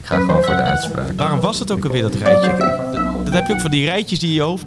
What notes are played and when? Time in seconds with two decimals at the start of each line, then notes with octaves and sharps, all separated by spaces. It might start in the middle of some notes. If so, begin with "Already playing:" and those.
0.12 F#2 B4
0.29 E3 C5
0.44 E5
0.48 F#2 F#5
0.65 E3 F#5
0.83 E3
1.01 F#2
1.19 F#2 E5
1.37 E3
1.55 C2
1.72 C2
1.90 C3
2.07 C2
2.26 F#3 D5
2.43 F#3 C5
2.61 C3 E5
2.79 C3
2.97 B1 E5
3.15 B1
3.32 B2 G5
3.50 B1 F#5